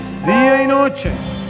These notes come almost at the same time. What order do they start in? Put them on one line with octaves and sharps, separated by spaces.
G#5 C5 G5 C#6